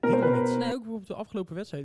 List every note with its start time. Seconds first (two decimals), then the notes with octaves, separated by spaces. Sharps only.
0.03 B2 A#4
0.13 C5
0.22 B4
0.33 A#4